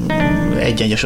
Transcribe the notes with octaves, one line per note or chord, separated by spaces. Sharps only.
D#4
C2 C3 D#3 F#3 A3 D4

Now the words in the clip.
egy-egyes